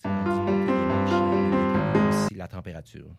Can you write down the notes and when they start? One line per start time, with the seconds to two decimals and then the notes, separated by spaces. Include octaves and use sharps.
0.05 G2
0.26 F4
0.47 G3
0.68 C4
0.90 G2
1.11 F4
1.32 G3
1.52 C4
1.74 G#1
1.95 G#3